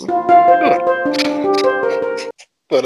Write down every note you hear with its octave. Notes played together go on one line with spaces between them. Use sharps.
F4
F4 F5
C5
F4
C5
D4
D4
G4
C5
A#4
A#4